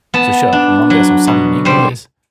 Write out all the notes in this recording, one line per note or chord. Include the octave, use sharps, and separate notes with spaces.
B3 A5
D4
F#3
B2
G3 C5